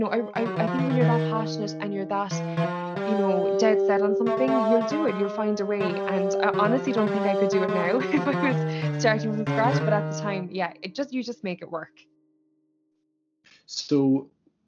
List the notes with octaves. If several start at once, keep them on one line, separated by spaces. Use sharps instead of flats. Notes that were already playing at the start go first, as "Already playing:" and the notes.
Already playing: G#3
G3
F#3
E3
F3
E3
D#3
D#3
E3
E3
F3
G3
A3
A3
A3
A3
G#3
G#3
G#3
G3
F#3
E3
F3
G3
G#3
G3
G#3
G#3
G3
F#3
F3
F#3
F3
D#3
D3
C#3
C#3
D3
D#3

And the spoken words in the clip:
know I, I, I think when you're that passionate and you're that you know, dead set on something, you'll do it. You'll find a way. And I honestly don't think I could do it now if I was starting from scratch. But at the time, yeah, it just you just make it work. So,